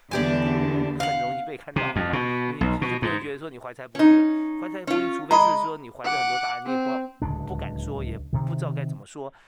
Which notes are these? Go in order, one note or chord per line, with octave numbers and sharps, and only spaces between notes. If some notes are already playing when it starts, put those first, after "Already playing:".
E2 D3 D4 G4 G#5
F5 F#5
C3
F2
B2
B1
B2
G#2
C#4 D#4
C#4 F4
G#3 D#5 A#5 B5
F#5 D6
C4
D1 C#2 D3 D4
C3 D#3